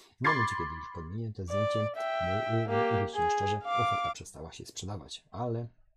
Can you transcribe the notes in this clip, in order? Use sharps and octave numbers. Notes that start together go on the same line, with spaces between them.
B5 C6 D6 G#6 A6 C7
D5
E5 G5
A#3 G4
G#4
F5 D6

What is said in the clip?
W momencie, kiedy już podmienię to zdjęcie, mu, u, uwierzcie mi szczerze, oferta przestała się sprzedawać, ale